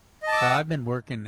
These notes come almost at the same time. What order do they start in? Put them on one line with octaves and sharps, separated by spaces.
D#5 A5 D6 E6 F#5